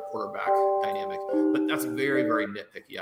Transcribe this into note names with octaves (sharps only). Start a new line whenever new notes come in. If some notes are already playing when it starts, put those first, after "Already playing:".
Already playing: A4 D5 G5
G4 D5 G5 C6
D#4 G4 C5
D#4 A4 D5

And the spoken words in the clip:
quarterback dynamic. But that's very, very nitpicky.